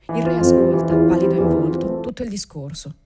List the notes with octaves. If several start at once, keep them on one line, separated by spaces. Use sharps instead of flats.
E3
F4
F2 C4
G3
E3
E2 F4
C4
G3
E2 E3
F4
C4
A3